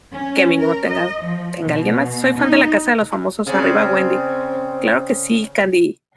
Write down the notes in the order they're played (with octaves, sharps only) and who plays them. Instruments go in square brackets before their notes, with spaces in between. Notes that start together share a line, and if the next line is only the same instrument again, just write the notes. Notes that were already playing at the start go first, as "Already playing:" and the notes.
[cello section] C#4
A#4
D#5
F3
B2
D#4
[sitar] C#3 D5 [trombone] C4